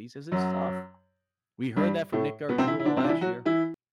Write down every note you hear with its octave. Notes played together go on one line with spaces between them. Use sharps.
F#2 F#3
G2 G3
A2 A3
B2 B3
C3 C4
E3 E4
E4
D3 D4
C3 C4
D4
E3 E4
F#3 F#4
E3 E4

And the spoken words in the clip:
He says, it's tough. We heard that from Nick Gargiulo last year.